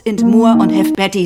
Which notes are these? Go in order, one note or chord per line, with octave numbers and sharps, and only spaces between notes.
A#3
D#4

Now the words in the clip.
in Moor und hef Betty